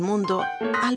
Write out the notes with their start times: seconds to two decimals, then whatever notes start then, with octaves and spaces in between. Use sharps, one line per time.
0.24 C6
0.39 F#5 G5 G6
0.61 A3 A#3 C#5
0.74 C6 D#6 F6 F#6 A#6 B6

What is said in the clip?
mundo al